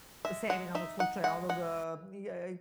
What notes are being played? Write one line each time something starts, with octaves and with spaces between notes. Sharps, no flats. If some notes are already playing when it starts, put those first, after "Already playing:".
G#3 E5
G#3 F#5
D#4 E5
D#4 F#5
G#3 F#5
G#3 F#5